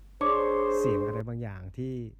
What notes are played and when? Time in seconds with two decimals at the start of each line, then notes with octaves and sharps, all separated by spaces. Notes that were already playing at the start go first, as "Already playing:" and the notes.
0.21 D4 G#4 C5 C#5 C#6 D6